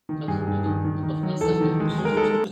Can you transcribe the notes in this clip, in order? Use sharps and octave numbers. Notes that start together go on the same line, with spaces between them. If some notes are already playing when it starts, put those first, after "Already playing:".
D#3
G2 G#4
G2
D#3
D#3
D#3
F#3
E2 A4
D#3
G#3
G#3
A#4
G#3 A4